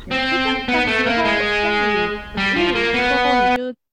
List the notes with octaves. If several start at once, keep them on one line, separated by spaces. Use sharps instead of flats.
C4
B3
A3
A#3
G#3
G3
F3
A#3
B3